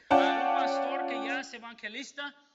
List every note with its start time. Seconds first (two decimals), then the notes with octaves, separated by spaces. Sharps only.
0.11 C#4 F4 D5 F#5 G5 A5